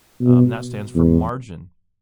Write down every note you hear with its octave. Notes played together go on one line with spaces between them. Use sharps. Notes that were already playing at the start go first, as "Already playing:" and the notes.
B2
E2